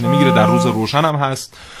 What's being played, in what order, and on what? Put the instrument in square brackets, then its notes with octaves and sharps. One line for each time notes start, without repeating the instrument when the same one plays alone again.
[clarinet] F3